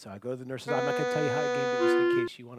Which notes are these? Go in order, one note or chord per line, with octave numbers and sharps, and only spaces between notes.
B3
F4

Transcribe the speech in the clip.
So I go to the nurses. I'm not going to tell you how I gamed it just in case you want